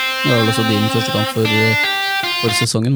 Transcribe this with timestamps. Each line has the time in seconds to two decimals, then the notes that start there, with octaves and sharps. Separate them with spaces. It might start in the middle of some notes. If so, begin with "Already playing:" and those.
Already playing: C4
1.45 D4
1.83 G4
2.24 F4
2.49 F4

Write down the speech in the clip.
Det var vel også din første kamp for, for sesongen.